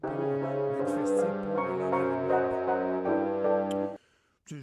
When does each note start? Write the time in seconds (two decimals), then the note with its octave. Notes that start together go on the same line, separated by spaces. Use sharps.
0.03 C#3 D#4 G4 C5 E5
0.42 D#4 G4 C5 E5
0.79 G2 G#4 C5 F5
1.17 G#4 C5 F5
1.55 F#2 C5 F5 A#5 C#6
1.92 C5 F5 A#5 C#6
2.30 C5 D#5 F#5 A#5
2.67 C5 D#5 F#5 A#5
3.05 G2 E4 A4 D5 G5
3.44 E4 A4 D5 G5
3.81 D#4